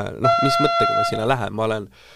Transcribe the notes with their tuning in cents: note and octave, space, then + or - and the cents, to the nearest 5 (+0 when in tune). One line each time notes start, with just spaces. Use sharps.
F5 -40